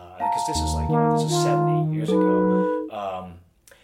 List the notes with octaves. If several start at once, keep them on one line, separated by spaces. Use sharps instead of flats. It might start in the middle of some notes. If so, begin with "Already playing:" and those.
F5 A5 A#5
D#2
D#3 A#3
F4
F#3 D#4 A4 B4